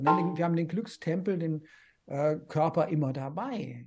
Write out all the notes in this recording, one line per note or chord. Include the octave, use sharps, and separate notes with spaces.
D#4 A4 G5 A5 A#5 C6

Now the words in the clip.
Ne? Wir haben den Glückstempel, den äh, Körper immer dabei.